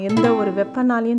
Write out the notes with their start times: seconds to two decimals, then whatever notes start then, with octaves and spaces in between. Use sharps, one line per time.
0.09 A4
0.17 E4
0.24 C4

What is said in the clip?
எந்த ஒரு வெப்பனாலையும்